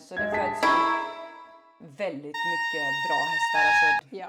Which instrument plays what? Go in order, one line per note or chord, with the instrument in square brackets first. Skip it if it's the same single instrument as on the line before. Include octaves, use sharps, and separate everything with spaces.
[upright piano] G#3 E5 G#6
G#4 A5 B6
[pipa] E4 [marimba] A#5 B5 C#6
[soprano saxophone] A#5
[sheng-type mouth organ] G#5